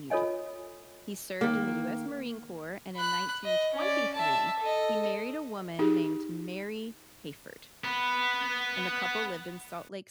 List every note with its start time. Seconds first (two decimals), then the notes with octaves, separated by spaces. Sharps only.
0.10 F4 A4 C#5 D#5 G#5
1.41 D#3 A#3
2.95 B5 F#6
3.44 D#5
3.74 C#4 D5
4.14 E5 A5
4.60 A4 D#5
5.79 D#4 G4 G#4
7.84 B3 B4